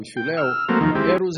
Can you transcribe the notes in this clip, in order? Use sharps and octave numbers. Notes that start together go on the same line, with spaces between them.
G5
E6 F6
F#3 A3 A#3 C4
D#2 D#3 F3
G#3 C4 E4 G4